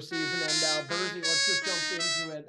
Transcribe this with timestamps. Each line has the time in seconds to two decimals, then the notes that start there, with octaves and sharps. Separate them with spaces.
0.12 F#4
0.48 F4
0.90 G#3
1.23 C#5
1.64 D#4
1.99 E5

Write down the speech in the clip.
season. And uh, Burzy, let's just jump into it.